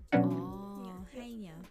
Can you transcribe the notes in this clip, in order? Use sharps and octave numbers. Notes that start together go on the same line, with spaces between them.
B2 F#3 B3 C#4 D4 F#4